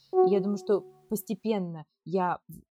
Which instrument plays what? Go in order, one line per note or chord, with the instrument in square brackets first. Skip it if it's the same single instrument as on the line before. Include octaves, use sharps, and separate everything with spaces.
[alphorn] F#4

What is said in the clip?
И я думаю, что постепенно я